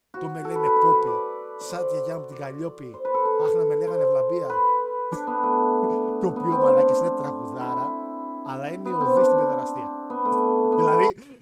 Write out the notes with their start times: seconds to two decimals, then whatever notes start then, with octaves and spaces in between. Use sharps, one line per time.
0.14 F#4
0.45 A4
0.55 B4
0.66 B4
0.76 B4
0.92 B4
1.07 D5
1.61 D5
1.70 C5
2.32 D5
2.94 C5
3.05 B4
3.14 A4
3.25 A4
3.87 C5
4.50 B4
5.12 D4
5.27 B3
5.43 A3
6.36 B3
6.52 C4
6.68 D4
7.61 E4
8.85 B3
9.01 C4
9.17 D4
10.10 B3
10.25 A3
10.72 B3
10.82 B3
10.92 A3